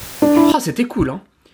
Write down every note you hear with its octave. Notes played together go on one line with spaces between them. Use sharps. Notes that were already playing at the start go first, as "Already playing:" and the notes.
D4
E4